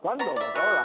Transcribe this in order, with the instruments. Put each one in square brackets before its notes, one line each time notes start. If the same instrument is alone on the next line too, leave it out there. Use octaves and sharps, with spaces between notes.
[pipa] B3 F#4 A#5
D5 E5
[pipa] E3 [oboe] F#4